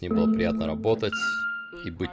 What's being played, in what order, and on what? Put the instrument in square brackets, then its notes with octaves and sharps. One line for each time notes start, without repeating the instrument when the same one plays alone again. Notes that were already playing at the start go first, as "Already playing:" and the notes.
[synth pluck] A3
F6